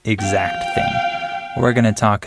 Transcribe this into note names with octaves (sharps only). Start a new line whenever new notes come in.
F5 G5